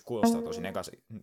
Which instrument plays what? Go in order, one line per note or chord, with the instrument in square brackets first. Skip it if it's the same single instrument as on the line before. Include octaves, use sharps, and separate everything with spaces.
[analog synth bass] A#3